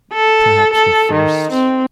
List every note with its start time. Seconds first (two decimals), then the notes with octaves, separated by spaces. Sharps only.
0.13 A4
0.73 A4
1.12 D#3
1.52 C4